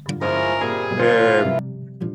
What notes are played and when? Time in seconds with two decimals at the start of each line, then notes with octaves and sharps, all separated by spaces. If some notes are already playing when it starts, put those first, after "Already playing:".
0.21 F3 G#3 C#4 E4 A#4
0.60 A#2 G3 C4 G#4
0.99 A#2 F3 C4 F4
1.38 E3 A#3 E4